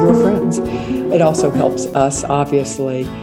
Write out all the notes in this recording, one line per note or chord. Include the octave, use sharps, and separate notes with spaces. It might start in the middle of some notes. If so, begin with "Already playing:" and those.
Already playing: A4
A#3
A#3
F#4
F#4
F#4
C4
F#4
F#4
F#4
C4
C4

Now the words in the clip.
your friends. It also helps us, obviously.